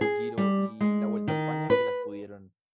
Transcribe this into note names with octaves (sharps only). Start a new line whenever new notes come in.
G#4
G3
G#3
D#3
B4